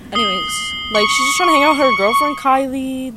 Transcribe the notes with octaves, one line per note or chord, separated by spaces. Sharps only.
D#6 C7 G7
C#6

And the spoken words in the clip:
Anyways, Like she's just trying to hang out with her girlfriend Kylie.